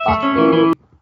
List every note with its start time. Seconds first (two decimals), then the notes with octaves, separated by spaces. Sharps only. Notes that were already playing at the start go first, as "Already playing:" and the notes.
Already playing: E5
0.08 A3
0.23 C#4
0.38 E3
0.53 E3